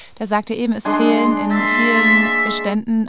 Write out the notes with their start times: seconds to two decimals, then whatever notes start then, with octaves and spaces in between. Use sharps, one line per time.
0.85 G#3 D4 G#5 C6
1.51 A#3 E5 C6 A6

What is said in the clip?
Der sagte eben, es fehlen in vielen Beständen